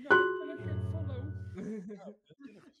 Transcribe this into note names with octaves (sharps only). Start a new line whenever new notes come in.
F4 F#4 G#4 F#6
F#2 A2